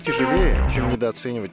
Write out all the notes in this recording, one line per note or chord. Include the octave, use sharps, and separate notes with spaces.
A#4
C4
D1
C2
A#2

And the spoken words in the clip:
тяжелее, чем недооценивать